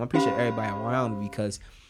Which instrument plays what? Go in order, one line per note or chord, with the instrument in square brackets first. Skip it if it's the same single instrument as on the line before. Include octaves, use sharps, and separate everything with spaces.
[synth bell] C#4 G4 C5 F5 B5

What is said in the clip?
I appreciate everybody around me because